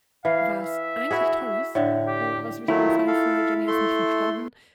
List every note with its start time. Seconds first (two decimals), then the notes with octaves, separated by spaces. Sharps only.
0.25 E3 F5
0.59 E5
1.11 E4 F#4 G#4
1.75 A2 D3
2.08 G4
2.68 D#3 F#3 A3 E4 F4
3.07 A4 F5
3.67 A3 A4 C6